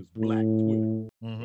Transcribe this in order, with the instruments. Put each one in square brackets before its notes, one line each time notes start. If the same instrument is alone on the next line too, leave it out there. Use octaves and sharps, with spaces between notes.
[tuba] A2